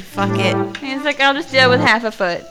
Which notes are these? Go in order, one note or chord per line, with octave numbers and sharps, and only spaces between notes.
A2 G3 D4
D4
A2 F3 C4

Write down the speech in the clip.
Fuck it. He's like, I'll just deal with half a foot.